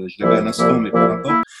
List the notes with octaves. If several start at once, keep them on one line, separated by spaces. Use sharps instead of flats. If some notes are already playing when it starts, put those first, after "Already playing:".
C2 A#2 F3 A#3 E4
C2 A#2 F3 A#3 E4
C2 A#2 F3 A#3 E4
A#3 E4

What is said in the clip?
je l'avais à l'instant, mais peu importe,